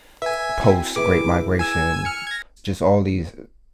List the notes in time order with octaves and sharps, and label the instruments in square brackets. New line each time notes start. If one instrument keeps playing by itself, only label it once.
[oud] B4 [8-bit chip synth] E5 G#5
[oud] C4 E4 F#4
[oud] E4 G#4 B4 [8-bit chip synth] D6
[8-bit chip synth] G#5 E6 G#6
F6 C#7
G#6 A#6